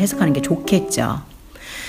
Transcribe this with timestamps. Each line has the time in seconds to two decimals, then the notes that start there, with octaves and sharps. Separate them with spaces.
0.12 C#4
0.64 E4 G4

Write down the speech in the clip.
해석하는 게 좋겠죠.